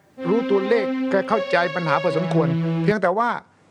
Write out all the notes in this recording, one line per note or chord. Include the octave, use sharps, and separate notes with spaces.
C4
C#5
E3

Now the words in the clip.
รู้ตัวเลขแกเข้าใจปัญหาพอสมควรเพียงแต่ว่า